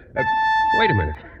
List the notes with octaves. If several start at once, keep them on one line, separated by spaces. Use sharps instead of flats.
A5